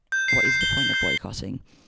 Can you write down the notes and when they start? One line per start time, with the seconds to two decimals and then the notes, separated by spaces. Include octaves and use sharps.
0.12 G6
0.28 C7
0.45 G6
0.61 G7
0.78 G7
0.94 G6